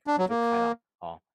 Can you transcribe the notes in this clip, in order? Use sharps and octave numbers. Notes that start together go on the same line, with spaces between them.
D4
F#3
A#3